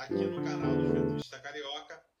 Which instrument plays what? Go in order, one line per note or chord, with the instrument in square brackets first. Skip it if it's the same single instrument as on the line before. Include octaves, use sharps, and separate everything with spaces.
[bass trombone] G2 [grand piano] F3
[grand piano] D3
[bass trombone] E2 [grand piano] D3
[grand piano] A3